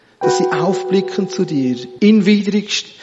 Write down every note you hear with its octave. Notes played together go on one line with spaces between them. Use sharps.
F#4 B4 G5